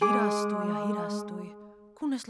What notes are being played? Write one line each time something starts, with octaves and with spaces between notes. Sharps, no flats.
G#3 G#4 D6